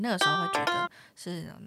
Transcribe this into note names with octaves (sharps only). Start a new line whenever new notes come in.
G4
D3
F4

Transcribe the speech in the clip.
那个时候会觉得是